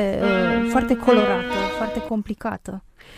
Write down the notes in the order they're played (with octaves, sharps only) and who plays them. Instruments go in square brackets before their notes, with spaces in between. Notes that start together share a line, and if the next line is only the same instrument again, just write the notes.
[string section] A#3
B3
D#4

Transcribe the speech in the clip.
uh, foarte colorată, foarte complicată.